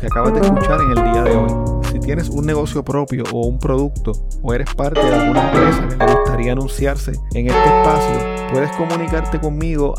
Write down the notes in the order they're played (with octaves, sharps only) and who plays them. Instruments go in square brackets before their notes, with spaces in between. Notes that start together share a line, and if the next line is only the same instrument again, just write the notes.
[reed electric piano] D#6
A3
G3
C#5
D#6
F4
[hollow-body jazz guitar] D2 A#2 A#3 A#4 C#5
[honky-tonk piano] D#4 G#4 D5 D#5 F#7
D4 F5
C#4 F4 D#5 G5 A#5
D2 C3 E3 E6 B6
[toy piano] F4 G4 G#4 D5 E5 G5
[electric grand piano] F#3 A4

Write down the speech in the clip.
que acabas de escuchar en el día de hoy. Si tienes un negocio propio o un producto o eres parte de alguna empresa que le gustaría anunciarse en este espacio, puedes comunicarte conmigo